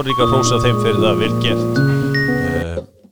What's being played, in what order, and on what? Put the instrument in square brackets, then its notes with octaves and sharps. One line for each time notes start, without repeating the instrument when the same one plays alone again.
[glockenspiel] C#6
[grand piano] A#2 [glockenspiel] D#6
[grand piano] A#2
G#3
F3
A#2
A#2
[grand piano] C#3 [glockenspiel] F#6
[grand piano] C#3
[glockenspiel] A#6
[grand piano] B3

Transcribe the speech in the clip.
var líka hrósað þeim fyrir það, vel gert. Uh,